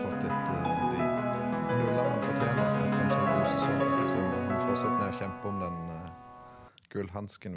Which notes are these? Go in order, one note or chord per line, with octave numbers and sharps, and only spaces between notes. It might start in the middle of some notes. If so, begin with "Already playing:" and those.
Already playing: G#3 B3
C#3
C#3 B5
E3
B3 G#5
B2
B2 E5
G#3
B3
E3
E3 B4
G#3
C#4
C#3
C#3
G#3
B3
C#3
C#3 C#5
E3 E5
C#4
C#3
C#3 C#5
F#3
B2
B3
B2 E5
B3
B3 C#6